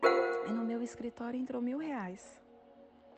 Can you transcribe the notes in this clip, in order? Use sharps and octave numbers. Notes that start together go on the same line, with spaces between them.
F4 G4 A#4 C5 F5 F#5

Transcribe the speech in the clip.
E no meu escritório entrou mil reais.